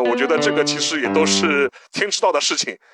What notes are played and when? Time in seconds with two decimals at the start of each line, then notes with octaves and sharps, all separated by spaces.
0.05 B3
0.38 D3
1.05 G2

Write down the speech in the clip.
我觉得这个其实也都是天知道的事情。